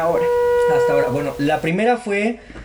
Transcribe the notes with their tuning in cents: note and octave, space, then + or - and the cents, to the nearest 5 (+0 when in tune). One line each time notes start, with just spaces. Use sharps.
B4 -35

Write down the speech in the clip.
ahora. Hasta ahora, bueno, la primera fue